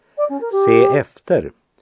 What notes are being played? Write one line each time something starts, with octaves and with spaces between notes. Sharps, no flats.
D5
C#4
A#4
G4